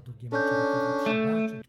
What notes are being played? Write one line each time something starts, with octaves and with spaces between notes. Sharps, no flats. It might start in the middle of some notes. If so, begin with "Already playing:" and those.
C#4 D4 A4 G6
A3